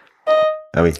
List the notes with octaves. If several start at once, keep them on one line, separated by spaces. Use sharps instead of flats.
D#5